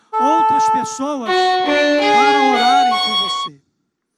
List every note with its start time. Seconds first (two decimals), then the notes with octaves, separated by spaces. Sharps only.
0.13 A4
1.27 F#4
1.66 D4
2.00 G#4
2.54 F#5
2.92 C#6